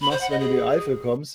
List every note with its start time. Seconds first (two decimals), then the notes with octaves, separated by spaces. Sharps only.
0.01 B5
0.11 C5
0.21 F#5
0.30 D#5
0.40 G#4